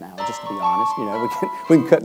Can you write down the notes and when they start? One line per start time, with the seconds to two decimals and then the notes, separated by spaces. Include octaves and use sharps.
0.18 D5 E5 A#5 C6
0.46 C#6
0.62 A5 C#6 D6
0.90 C6
1.12 E5 B5 F6
1.64 B3 C#4 C5 C6